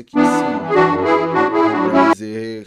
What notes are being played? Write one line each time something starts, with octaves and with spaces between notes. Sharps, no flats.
E3 B3 D4
E3
F#2
E3
G#4
E3 D4 F#4
F#2
E3 E4 G#4
E3
A2 D4 F#4
A2 E4 G#4
A2 G#4
F#3 D4 F#4
F#3 C#4 E4